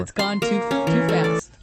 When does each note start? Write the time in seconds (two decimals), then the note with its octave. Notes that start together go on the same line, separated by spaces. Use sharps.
0.19 C6
0.42 A#3
0.71 C#4
0.87 E3
1.09 A3
1.24 D5